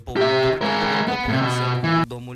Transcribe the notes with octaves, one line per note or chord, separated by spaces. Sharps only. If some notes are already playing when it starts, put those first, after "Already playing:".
G4 E5
G#3 A#4
B3
A2 C3
B2
E3